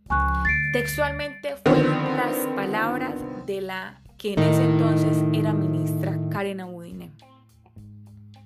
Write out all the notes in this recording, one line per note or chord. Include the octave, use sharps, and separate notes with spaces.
C#2 F3 G#5 C#6 F#6
D2 A6 C7 D7
D3 D#3 F3 B3 C4
A2 D#3 D#4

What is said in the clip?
Textualmente fueron las palabras de la que en ese entonces era ministra Karen Abudine.